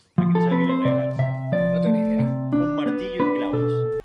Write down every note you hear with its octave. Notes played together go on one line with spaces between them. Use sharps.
F3
A4
C4 B4
C5
C3 D5
C3 E5
F3 D5
A3
C3
D4
B3
D4 B4
B2 A4